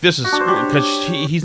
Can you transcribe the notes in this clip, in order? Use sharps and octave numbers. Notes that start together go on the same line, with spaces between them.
F#4
D4
C5
G4
C#5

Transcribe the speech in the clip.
this is screw because he's